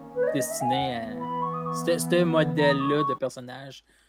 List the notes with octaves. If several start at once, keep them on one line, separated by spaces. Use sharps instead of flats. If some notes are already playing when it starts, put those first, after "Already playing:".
Already playing: D#3 A#3 C#4
B4
C#5
D#5
D#5
E5
G#5
F#5
E3 B3
B5
C#6
D#6
C#6
A#5
D#6
D#3 G#3 C#4 C#6
C#6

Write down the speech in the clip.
destiné à. Ce modèle-là de personnage